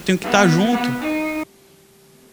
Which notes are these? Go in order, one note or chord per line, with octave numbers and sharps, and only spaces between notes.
B3
B3
D#4